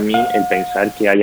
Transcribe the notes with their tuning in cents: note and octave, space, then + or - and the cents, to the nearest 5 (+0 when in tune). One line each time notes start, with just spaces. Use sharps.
F5 +45